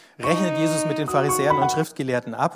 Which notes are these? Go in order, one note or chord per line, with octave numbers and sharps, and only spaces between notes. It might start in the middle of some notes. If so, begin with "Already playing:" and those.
D#4 C#6
F#4 D#6
C#6
B5
F#5